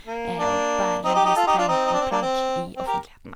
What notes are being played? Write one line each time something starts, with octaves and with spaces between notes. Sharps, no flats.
A#3
A#3 D4
C4 D#4
D#4 G4
D#4 G4
F4 A4
D#4 G4
D4 F4
C4 D#4
D#4
D4
C4
A#3 D4
C4
C4
G4 A#4